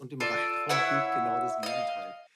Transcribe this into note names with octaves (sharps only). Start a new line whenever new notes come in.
F4 A4 D5
E4 C#5 E5 F#5
D#5 F5